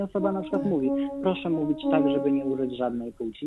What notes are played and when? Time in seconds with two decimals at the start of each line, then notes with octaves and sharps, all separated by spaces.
0.19 D#4
0.51 C#4
0.85 C#4
1.51 D#4
1.84 C#4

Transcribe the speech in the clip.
osoba na przykład mówi, proszę mówić tak, żeby nie użyć żadnej płci.